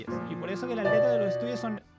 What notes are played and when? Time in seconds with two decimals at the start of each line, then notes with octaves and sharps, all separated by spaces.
0.07 A#2 F3
0.85 B2 D5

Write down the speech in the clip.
Y por eso que las letras de los estudios son,